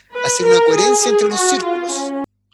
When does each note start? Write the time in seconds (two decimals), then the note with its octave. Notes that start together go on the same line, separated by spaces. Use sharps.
0.14 B4
0.44 A#4
0.73 G#4
1.03 G#4
1.33 F#4
1.63 F4
1.93 C#4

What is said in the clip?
hacer una coherencia entre los círculos.